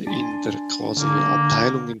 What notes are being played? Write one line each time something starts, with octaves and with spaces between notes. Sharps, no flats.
D4 G#5 C6
D3 A#3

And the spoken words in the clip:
in der quasi Abteilung, in